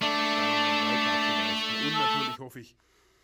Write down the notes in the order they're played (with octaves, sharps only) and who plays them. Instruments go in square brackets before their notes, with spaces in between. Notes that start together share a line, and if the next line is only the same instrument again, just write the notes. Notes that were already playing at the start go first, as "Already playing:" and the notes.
[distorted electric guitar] A3 [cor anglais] D4
[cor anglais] A4